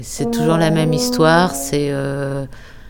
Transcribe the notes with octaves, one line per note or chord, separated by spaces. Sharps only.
A#3
G#3
B3
C#3